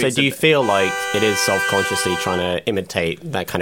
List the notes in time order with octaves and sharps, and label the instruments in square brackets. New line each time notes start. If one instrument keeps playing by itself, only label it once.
[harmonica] G4 B4 G5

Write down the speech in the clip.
So It's do you bit- feel like it is self-consciously trying to imitate that kind